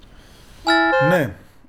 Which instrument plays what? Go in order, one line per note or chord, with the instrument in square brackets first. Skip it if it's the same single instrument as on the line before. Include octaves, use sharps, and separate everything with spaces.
[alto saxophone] E4 [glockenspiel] G#5 F6 A6
[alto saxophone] C5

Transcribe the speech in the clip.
Ναι.